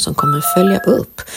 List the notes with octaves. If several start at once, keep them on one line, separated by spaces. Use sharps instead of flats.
E6
F5
G#6